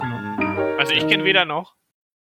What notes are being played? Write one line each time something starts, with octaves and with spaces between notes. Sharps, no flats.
A5 F6 G#6
G2 D#4 D7
D#4 G4 A#4 C#5
D#3 D#4